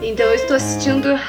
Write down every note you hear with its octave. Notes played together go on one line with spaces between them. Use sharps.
C5
G#2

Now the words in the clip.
Então eu estou assistindo